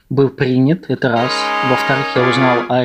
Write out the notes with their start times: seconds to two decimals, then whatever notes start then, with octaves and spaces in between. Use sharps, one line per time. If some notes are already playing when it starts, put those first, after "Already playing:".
1.16 G#3 C#4 D#4 A#4 B5 C6
2.15 B3 F4 G#4 D5 C#6 D6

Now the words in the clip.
был принят, это раз. Во-вторых, я узнал о